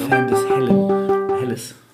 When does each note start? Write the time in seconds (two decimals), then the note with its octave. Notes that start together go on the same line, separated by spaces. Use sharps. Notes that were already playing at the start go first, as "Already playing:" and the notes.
Already playing: C#4
0.12 G4 G5
0.32 G4
0.50 G4
0.70 G3
0.89 G4
1.09 G4
1.29 G4